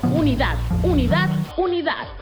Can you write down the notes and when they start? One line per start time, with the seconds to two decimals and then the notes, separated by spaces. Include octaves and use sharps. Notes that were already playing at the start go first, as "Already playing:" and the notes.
0.03 A#2 C#3 F3 B3
0.20 G#1 A2
0.37 A#1
0.70 A1 E2 F3
1.10 D#3 F#3